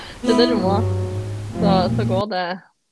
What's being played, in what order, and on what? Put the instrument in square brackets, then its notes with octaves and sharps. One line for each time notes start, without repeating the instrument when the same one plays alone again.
[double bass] B3 E4
G2 F#3
G#2
F1 F3
A#2